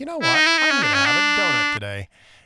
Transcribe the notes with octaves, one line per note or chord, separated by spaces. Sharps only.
E4
D#4
E4
D#4
C#4
D4
C#4
D4